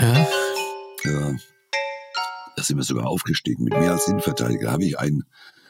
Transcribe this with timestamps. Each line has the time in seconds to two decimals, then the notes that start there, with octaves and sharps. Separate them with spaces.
0.14 G4 C5 D#5 F5 G#5
0.31 G4 C#5 C6 F#6 F#7
0.56 A5 D#7 F#7
1.01 G6 B6 C#7
1.73 C#5 A5 A#6 C7 D7 E7
2.15 F#5 A#5 E6 F6
3.71 G#4 D5